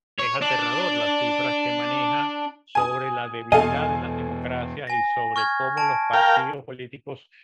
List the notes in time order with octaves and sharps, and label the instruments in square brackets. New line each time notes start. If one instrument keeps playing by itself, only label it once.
[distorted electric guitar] C#5
D4
[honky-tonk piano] G#5 D#6
[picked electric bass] E2 B2 [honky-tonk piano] A4 F5 G#5 [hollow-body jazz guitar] D#5
[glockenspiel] G#5 A#6
C#6 F6 G#6
A5 D7
[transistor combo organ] A#4 F5 G5